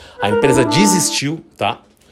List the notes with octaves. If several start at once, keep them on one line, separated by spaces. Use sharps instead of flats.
B4
A#4
D4
E4
D4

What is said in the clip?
A empresa desistiu, tá?